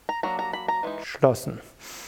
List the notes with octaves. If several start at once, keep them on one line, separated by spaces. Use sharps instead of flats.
A#5
F#3 A#3 D4 A#5
A#5
B5
A#5
E3 G#3 D#4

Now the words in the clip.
geschlossen.